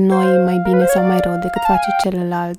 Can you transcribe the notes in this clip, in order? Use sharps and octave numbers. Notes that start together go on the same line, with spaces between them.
C5 F5
A#4
B4
C5
C#5
D5
A#5
A5
G#5
G5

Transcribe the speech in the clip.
noi mai bine sau mai rău decât face celălalt.